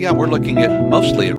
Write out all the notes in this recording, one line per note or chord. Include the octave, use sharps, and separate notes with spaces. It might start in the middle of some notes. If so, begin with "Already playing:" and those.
Already playing: C#3
B2 E4 E5
C#2
F#3 E4 E5
E4 E5
B2
E4 E5
C#3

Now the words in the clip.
Yeah, we're looking at mostly at